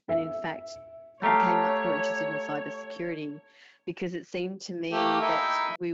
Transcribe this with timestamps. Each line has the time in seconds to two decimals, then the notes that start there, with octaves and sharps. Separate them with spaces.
0.09 E5
1.23 A3 G4 C#5 F5 A5 A#5
4.92 A3 A#3 G4
5.21 D#4 E4